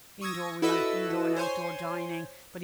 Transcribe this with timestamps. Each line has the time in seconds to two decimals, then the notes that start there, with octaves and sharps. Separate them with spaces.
0.21 C#6 D#6 E6 G#6 A#6
0.62 E4 F#4 A4 B4 D#5 E6
1.36 C5 C#5 G#5 C6